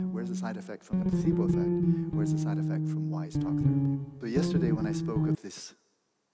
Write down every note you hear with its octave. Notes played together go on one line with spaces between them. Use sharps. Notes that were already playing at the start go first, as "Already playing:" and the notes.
Already playing: F#3
F#3
F#3
F3
E3
F3
E3
F3
E3
D#3
D3
C3
C#3
F3
E3
D#3
E3
D#3